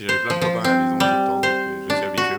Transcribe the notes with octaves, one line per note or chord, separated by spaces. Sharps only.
C5
F3
F3
C4
G3
C5
D4
F#4